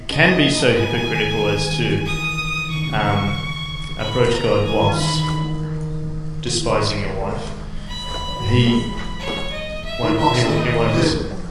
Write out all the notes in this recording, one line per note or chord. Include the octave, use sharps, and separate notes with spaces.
C#4 D#5
B3
A#3
G#3
F#3 G#5
E3
D#3
E3
D#3
D#3
D#3
E3
D#6
D#3 C#6
C#3
D#3
C#3
C#3
D#3
B5
A#5
E3 G#5
D#3
D#3 B5
D#3
D#3
G#3
B5
G#3
E3
F#3
C#5
D#5
E5
E5
D#3 D#5
D#3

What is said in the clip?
can be so hypocritical as to um, approach God whilst despising your wife, He won't, he, he won't listen.